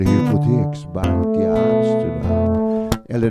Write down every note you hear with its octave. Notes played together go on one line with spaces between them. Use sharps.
D3
A3
A3